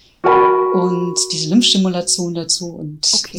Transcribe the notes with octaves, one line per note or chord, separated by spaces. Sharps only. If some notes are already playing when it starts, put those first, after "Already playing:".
F#4 A#4 G#5 B5